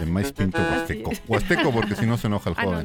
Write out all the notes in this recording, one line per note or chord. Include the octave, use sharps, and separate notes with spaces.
C#3
D3
E3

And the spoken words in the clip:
De maíz pinto Así huasteco. Huasteco porque si no se enoja el Ah, no, joven.